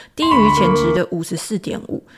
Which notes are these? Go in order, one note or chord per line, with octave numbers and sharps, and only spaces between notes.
C6
D2 B5 C#6
A#3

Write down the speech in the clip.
低于前值的五十四点五。